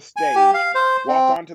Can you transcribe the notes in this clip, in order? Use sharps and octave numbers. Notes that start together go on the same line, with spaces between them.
G#5
G4
F5
C5
C4